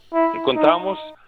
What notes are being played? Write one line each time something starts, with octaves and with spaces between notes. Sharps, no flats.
E4
D#4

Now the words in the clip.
Contábamos